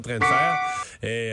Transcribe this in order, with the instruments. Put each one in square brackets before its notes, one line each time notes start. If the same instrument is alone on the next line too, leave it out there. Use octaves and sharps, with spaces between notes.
[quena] F#5 [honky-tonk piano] C#6 B6 C#7 [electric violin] D6